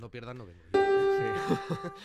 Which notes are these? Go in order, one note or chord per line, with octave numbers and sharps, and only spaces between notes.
G4